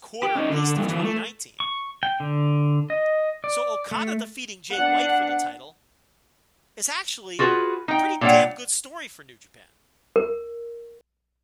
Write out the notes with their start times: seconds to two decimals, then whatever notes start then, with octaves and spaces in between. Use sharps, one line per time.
0.23 G4
0.35 C#4 D#4
0.49 D3
0.76 G2 E3
0.89 E3 F3
1.04 A3
1.60 C#6
2.03 G5
2.20 D3
2.90 D#5
3.44 D5
3.91 A3
4.72 B3 D4 F#5
7.39 F4 F#4 G#4 B4
7.88 D#4 G5
8.21 A#2 G3 D4 C#5 F#5 G5
10.16 A#4